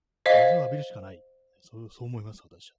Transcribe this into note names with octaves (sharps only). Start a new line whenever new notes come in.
C5 D#5 F5